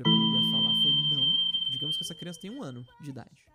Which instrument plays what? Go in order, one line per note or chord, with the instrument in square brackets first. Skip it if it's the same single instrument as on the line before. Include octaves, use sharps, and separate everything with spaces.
[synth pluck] E3 A3 B5 [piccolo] G7